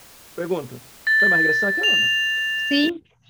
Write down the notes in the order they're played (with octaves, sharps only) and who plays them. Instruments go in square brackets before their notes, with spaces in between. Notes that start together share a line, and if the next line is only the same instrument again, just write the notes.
[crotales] A6
A6
F7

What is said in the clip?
Pergunto. Foi uma regressão aquilo ou não? Sim,